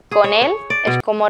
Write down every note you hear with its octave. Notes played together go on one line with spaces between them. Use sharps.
G#4
C#5
C#5
D5
B2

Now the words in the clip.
con Él es como